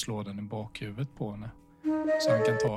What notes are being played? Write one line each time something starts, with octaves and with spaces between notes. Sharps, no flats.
D#4
D#5
C#5
A4